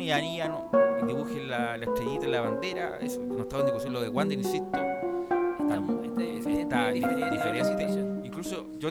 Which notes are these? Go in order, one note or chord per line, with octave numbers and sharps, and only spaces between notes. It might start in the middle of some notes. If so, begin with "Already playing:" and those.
Already playing: C4
E4
E4
A#3 C#5
A#3
A#3
A#3
A3 B4
G#4
F4
A#4
C#4 C5
F#4
B3
G4
B3 C#5
B3
G3
F#4
C#4 F#5
F4
F4 G5
D4
A#3
A#3
D4
B3
C4 F5
F5
D#4
F5
G3 D#5
G3
D#4
D#4